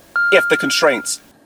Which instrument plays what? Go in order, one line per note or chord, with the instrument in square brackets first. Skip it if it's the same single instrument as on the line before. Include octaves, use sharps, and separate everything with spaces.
[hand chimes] F6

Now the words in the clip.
if the constraints